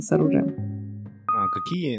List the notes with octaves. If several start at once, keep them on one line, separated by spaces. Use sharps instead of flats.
F#4
C#4
G#2
D#6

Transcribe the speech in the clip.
с оружием. А какие